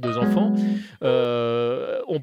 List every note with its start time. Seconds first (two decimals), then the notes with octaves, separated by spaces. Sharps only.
0.03 D#5 D#6
0.22 F#3 G#3 B3
1.05 A#4